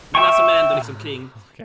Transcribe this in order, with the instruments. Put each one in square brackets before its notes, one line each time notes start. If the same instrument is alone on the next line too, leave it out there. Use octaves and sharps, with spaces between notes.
[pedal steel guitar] E5 G5 C#6